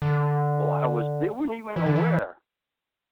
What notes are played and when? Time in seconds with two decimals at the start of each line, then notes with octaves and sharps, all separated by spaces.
0.02 D3
1.76 E3
1.86 D3
1.96 E3